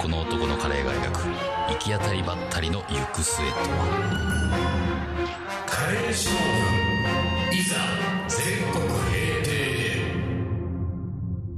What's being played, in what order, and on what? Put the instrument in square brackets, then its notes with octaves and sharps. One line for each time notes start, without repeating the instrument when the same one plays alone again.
[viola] A#3 F4
[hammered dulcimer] A4
D#4
D#3
[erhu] C6
G#4
F#6
B4
[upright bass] G#3 [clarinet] A#5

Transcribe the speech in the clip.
この男のカレーが描く、行き当たりばったりの行く末とは。カレー将軍、いざ、全国平定